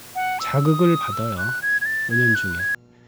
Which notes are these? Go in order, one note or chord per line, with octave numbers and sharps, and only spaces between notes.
F#5
E6
D#6
E6
F#6
G#6
G#6
A6
G#6
F#6
G#6